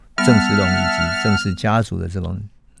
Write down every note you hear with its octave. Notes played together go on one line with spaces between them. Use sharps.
G3 B3 E5 F#5 A5 F6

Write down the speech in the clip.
郑芝龙以及郑氏家族的这种